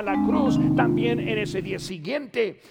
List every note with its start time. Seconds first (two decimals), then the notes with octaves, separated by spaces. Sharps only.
0.07 D4
0.14 F2 G#3 C4
0.30 C4
0.35 A#3 D4
0.46 C3 D#3
0.56 C4 D#4
0.77 D4 F4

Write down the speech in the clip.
la cruz también en ese día siguiente.